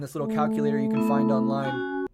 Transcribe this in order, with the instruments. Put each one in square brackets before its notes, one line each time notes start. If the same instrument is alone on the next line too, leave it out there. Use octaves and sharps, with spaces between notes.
[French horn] A3
[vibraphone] B3 E4
C#4 F#4 G#5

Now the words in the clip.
this little calculator you can find online,